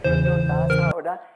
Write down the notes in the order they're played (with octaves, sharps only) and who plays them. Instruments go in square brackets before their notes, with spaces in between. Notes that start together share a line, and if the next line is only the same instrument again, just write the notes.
[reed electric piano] E2 C#3 E3 [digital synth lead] C5
[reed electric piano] C#3 E3 [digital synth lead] A#4